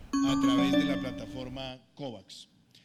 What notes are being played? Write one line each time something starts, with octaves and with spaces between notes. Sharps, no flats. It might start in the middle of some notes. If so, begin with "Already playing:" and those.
C#4 C#6
D3 D6
C#4 C#6
F#3 D5
D4 D5